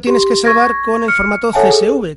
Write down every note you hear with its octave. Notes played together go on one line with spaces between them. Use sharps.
G4 C6
C#6 G#6 A#6
F6 C#7
A4 C#5 E5 F#5 G#5 A5
G#4 A4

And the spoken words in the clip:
tienes que salvar con el formato CSV,